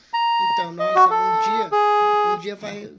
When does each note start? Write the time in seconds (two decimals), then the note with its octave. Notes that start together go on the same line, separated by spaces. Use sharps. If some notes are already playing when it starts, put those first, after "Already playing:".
0.14 A#5
0.80 D#5
0.95 F#4
1.11 A4
1.72 G#4